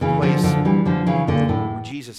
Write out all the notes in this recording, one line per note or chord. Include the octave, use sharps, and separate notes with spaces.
C#3 E3
D3 F3
D3 F3
E3 G3
D3 F3
C#3 E3
A#2 D3
A2